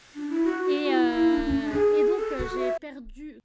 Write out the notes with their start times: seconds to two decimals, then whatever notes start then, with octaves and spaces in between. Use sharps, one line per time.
0.15 D4
0.30 E4
0.45 F#4
0.66 F#4
0.87 E4
1.08 E4
1.30 D4
1.44 C#4
1.59 D4
1.73 G#4
2.16 A4
2.37 F#4
2.59 E5